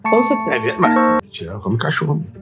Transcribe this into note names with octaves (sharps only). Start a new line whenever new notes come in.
A3 A5 C#6 C#7
A#3 D#4 A5 F6 A#6
C5 C#6 E6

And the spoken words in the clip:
Com certeza. É verdade, mas reptiliano come cachorro.